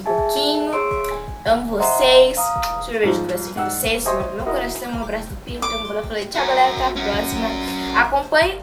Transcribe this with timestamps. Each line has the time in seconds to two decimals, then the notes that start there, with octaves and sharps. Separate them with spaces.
0.06 G#4 E5 G#5 A5
0.73 G#4 C#5 C6 E6 D7
1.11 G#5
1.79 C5 D#5 E5 F#5 A#5 C6
2.37 F5 A#5 D#6
3.03 G#2 F3
3.56 G#2 F#5 E6
4.05 C5 D#5 E5 G#5 C6 C#6
4.46 E4 F#4 A#4 D#5
5.62 D6
6.35 F#4 A#4
6.96 C#4 F#4